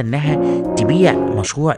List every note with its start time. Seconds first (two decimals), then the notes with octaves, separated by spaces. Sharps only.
0.24 A#2 F3 C#4
0.62 F#2 F3 D#4
1.01 F#2 C#3 F3 C#4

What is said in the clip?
إنها تبيع مشروع